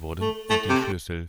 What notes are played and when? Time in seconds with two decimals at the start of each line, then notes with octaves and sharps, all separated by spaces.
0.21 A3
0.50 A3
0.69 C3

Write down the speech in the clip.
wurde, und die Schlüssel